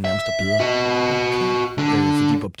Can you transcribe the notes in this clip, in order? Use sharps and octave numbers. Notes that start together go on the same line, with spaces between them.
E5
F#4 D#5
D3 D4